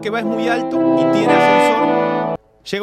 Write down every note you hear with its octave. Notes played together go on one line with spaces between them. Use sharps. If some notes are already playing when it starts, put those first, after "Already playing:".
Already playing: A2 E3
C4 E4
E2 C3 E3 C4 E4
B3 D4
A2 E3 B3 D4